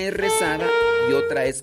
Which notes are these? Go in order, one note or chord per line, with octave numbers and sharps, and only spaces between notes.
A4
A#4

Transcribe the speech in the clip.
es rezada y otra es